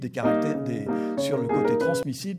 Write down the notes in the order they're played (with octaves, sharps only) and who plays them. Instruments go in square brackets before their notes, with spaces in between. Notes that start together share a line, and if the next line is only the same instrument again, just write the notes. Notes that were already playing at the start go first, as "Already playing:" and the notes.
[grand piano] G3 A#3 D#4 [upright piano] D#5
[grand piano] C#3
G3 A#3 D#4
[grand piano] C#3 [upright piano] C#5
[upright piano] A#4
[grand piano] G3 A#3 D#4 [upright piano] G#4
[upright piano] A#4
[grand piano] C#3 [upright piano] B4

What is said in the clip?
sur le côté transmissible